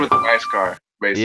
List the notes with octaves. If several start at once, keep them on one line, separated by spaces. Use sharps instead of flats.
D6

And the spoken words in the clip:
with a nice car, basically.